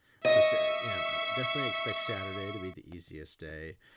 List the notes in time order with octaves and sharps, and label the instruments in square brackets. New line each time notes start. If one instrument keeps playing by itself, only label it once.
[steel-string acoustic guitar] D#5 [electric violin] E5 C#6